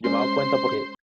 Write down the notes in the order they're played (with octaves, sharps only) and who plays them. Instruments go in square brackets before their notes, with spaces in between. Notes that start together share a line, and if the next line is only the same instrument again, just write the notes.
[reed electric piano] G#3 C#4 [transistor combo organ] C5 C6